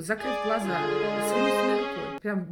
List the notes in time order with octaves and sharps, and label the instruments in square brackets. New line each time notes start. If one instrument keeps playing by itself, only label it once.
[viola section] G#4 D5
D3 F4 G#4
[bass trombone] G#3
[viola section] C5 D#5
C#4 G#4